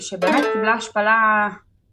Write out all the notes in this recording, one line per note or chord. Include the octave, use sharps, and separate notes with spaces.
A3
D#4
D4
C4
A3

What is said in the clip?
שבאמת קיבלה השפלה,